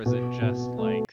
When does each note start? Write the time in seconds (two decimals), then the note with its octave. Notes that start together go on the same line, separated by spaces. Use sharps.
0.06 B2
0.42 B2
0.78 A3